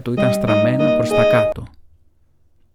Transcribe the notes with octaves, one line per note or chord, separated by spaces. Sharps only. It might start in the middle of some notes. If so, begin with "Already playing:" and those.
G3 D#5
D#4 D#5
A#3 D#5
G#4 D#5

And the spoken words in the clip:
του ήταν στραμμένα προς τα κάτω.